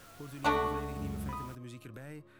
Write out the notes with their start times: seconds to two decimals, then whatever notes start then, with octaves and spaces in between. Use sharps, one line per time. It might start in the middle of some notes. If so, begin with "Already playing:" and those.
0.44 C#2 A3 D4 F#4
0.97 C#2 F#2
1.29 B5 D#6